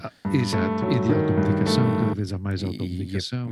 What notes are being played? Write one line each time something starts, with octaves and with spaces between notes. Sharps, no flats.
G2
A3
F#3
D#3
G2
A3